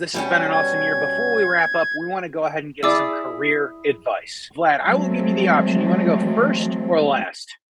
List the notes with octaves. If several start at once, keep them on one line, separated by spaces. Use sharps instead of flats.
B2 G3 C#4
G#6
E4 G#4 D5 D6 E6
F3 F#3 G#3 A3 C4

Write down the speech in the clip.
This has been an awesome year. Before we wrap up, we want to go ahead and give some career advice. Vlad, I will give you the option. You want to go first or last?